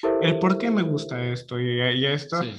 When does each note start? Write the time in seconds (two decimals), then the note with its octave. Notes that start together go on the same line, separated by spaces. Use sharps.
0.03 E4 G4 A4 A#4 C5 E5